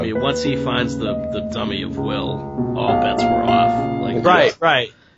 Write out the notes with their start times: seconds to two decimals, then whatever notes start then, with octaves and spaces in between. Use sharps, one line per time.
0.15 D#2 B4
0.45 C#3
0.76 D#2
1.06 F1 D#5
1.36 F1
1.67 C#3
1.97 C#2
2.27 C#2
2.58 B2
2.88 B1 F5
3.17 A#2 F5
3.48 A#2 F5
3.78 C#3
4.09 C#3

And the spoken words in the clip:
I mean, once he finds the the dummy of Will, all bets were off. Like, Right, right,